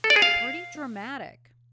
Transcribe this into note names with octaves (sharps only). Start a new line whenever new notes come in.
A4
D5
G#4
F5